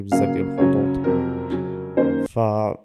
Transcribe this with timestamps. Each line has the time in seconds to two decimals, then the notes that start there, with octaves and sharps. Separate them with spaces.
0.12 C#3 F#3 A#3 C#4 F5
0.58 F#2 C#3 F#3 C#4 C#5
1.04 F2 C3 F#3 C4 A#4
1.50 C#3 F#3 C#4
1.97 F#2 D#3 A#3 C#4 C5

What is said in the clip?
بزاف ديال الخطوط. ف